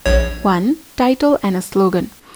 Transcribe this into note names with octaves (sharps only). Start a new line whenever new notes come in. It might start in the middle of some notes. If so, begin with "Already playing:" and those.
A#1 C#5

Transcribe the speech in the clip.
1. Title and a slogan.